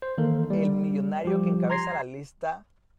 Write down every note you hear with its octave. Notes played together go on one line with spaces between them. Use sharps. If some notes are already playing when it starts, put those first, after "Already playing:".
C5
D#3 E3 A#3 A4 A#4
G3
F3 G3 G4
A#5 C6 G#6 A#6 C7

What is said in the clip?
el millonario que encabeza la lista